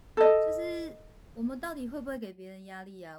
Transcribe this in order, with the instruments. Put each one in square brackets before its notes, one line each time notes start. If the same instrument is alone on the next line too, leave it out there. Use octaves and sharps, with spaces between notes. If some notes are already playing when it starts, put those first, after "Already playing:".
[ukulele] A4 D#5